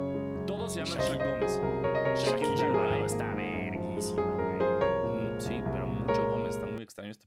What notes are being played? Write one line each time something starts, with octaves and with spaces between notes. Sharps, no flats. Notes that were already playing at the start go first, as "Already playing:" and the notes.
Already playing: F#2 C#3 C#5
G#3
F#2
F#2
C#3
C2 C5 D#5
C3 C5 D#5
F#3 G#4
C2 A#4
C2 A#4 C#5
D#5
C3 A#4 C#5
A#3 G#4 C5
A#4
G#2
A#4
F3 G#4
G#1
A#3
G#2
F#2
F3
G#3
F#2 G#4
F#2 A#4
F3 G#4 C5
C2 A#4 C#5
A#2
G#3
C2
C2
A#2
G#3 A#4 C#5